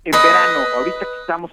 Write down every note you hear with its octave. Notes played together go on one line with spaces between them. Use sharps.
B4 D#5